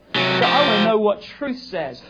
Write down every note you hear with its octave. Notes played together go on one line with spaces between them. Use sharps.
C3 F#3
F3 G4